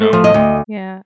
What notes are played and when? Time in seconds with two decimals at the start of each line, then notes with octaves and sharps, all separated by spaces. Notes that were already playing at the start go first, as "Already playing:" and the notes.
Already playing: A3
0.13 F3
0.24 D#5
0.34 D2